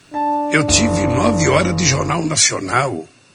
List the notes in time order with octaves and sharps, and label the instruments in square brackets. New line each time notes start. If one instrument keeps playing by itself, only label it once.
[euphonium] D4 [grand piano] A5
[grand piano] F#1